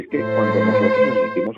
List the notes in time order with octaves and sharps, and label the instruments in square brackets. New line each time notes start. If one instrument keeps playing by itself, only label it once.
[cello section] A2 A3 C5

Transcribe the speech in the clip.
es que cuando nosotros asistimos